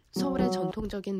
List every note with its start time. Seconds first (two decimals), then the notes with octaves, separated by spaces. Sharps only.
0.16 F#3
0.39 F#3